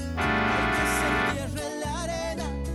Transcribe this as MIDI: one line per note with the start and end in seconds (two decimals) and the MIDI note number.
0.17 1.30 55
0.17 1.30 57
0.17 1.30 62
0.17 1.30 65
0.17 1.30 66
0.17 1.30 68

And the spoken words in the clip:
Al que se entierra en la arena,